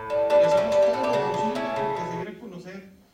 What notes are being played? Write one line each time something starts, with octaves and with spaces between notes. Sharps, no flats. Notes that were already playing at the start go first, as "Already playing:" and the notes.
Already playing: A2
G3
G3 B3 D4
B3 D4
G3
C#4 E4
G3 B3 D4
E4 G4
A2 F#4 A4
E4 G4
C#3 D4 F#4
C#3
A3 C#4 E4
C#3
B2